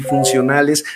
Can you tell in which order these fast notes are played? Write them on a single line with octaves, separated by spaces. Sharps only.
C5 F#5 C#5 E5 G4